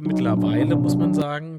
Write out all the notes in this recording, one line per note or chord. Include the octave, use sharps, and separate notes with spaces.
F#3 D#4
A#2
D4
A#2
D#4
C3 D4
F#3